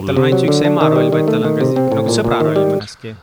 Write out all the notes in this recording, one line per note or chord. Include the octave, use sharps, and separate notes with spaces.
C3
F#3
D3
D4
D#3
G3
D#3
A3
D#3
C3
C4
A2
A#2
A#2
D#3
G3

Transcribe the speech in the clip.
et tal on ainult üks ema roll, vaid tal on ka siuke nagu sõbra roll mõneski.